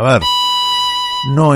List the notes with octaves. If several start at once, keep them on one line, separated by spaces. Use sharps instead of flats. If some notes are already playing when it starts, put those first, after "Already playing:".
B5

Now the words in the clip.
a ver, no